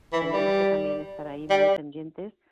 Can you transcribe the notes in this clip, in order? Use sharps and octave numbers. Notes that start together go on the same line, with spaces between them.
E3
G3
G3